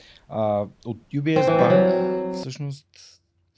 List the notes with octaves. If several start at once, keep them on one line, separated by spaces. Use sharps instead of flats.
C4
E3
G3
F#3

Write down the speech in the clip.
А, от UBS банк всъщност